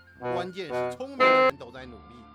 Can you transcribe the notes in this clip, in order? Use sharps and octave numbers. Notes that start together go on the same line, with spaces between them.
B2
B2
G#2 E3 C4